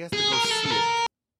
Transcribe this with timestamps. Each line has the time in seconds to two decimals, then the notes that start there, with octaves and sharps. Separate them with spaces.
0.13 G#4
0.32 A#4
0.45 A#4
0.51 A4
0.66 A4
0.70 A#4